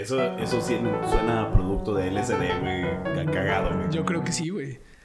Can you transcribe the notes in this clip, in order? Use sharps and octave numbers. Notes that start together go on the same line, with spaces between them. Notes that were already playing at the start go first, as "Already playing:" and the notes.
F#3 E5
A1
B4
F#3
B4
A1 B4
A4
A2 F#4
A4
A1
F#3
F#3
C#2
B2 F#4
A4
C#2
A4
C#2 F#4
F#2 B4
E3 C#5
F#2 B4
F#1 A4
F#2
F#2
B2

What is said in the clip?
Eso, eso sí suena a producto de LSD, güey. Ca- Cagado, güey. Yo creo que sí, güey.